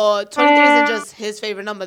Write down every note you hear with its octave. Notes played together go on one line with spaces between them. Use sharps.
D4